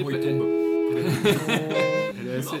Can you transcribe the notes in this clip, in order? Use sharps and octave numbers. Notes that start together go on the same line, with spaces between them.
E4 G#4
D#3
C5